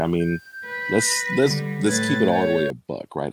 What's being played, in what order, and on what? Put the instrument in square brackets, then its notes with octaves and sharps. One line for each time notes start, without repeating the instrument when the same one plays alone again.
[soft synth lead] G6
[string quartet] B4
[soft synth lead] A#6
[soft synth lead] D3 [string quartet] G3
[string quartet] A2 B4 A6 [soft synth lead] G#6
[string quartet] C#5 [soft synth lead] G6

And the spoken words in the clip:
I mean, let's let's let's keep it all the way a buck, right?